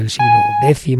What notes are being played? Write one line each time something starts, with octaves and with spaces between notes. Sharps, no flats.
G#5